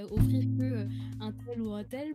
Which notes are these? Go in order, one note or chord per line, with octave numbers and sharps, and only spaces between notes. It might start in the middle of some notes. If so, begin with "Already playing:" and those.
A2 C4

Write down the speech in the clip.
euh, offrir que euh, un tel ou un tel